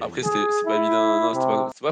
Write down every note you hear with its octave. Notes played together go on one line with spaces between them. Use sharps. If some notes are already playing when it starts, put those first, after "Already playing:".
G#4
E4
C3